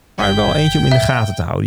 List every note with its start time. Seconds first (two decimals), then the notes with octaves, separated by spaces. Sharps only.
0.19 G1 G5 G#6 B6
0.91 E5